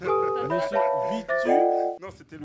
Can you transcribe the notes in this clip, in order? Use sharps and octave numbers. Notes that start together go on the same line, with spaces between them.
G4 A4 B4 G#5 D#6
C#5 E5 B5
B4 C#5 E5 F5 A5 B5
C5 E5 D6 A6
F4 A4 D5 D#5 F#5 G5